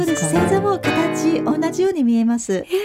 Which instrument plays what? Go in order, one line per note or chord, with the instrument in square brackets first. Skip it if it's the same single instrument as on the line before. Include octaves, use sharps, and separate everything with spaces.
[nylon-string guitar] D3 [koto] D5
[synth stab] F#2 A2 F3
[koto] B2 G#4 F#5 [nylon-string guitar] D#3 G#3